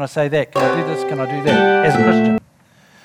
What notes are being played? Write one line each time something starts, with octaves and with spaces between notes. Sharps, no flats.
B2 C4 G4 C#5
G3 F#5 G5 A5
A#2 A3 E5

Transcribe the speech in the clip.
I say that? Can I do this? Can I do that? As a Christian.